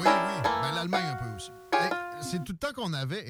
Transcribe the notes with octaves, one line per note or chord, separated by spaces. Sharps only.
C#4 D4 E4 G4 A#4
E3 A3 A#3
F#4 F5 F#5
F4 G4 G#4 C#5
F4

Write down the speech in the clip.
Oui, oui. Ben, L'Allemagne un peu aussi. Hey, c'est tout le temps qu'on avait.